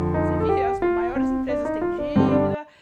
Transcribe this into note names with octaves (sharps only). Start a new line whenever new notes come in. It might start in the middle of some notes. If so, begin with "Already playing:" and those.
Already playing: F2 D3 F3
D#4
A4
G4
F4
C4
D4
D#4
F4
D4
G2 D3 G3 C4
C4
D4